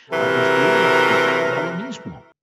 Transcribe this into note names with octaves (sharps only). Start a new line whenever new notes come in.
C3 E3 F#3 A4 A#4